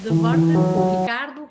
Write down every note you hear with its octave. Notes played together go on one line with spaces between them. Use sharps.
E3
E3
F#3
F#3